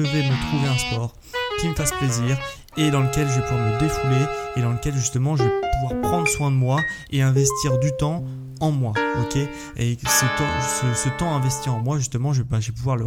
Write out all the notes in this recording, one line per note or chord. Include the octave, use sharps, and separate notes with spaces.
C#4
D#2
B3
B4
G#4
D4
F#4
A#2
C#4
C#5
G#4 F5 E6
G4
F5
B3
G#4
D7
A#6
G#4
C6
C5
C3
D4 A#4 G#6
G#3 D4 A4 E6 G#6